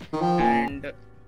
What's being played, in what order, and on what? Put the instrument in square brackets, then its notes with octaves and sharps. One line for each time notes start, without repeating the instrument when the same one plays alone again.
[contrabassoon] D#3
[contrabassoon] F3 [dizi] G5
[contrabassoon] A#2 [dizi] G#5